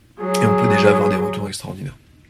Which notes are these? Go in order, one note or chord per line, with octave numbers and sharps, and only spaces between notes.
F#3 G#4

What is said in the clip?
et on peut déjà avoir des retours extraordinaires.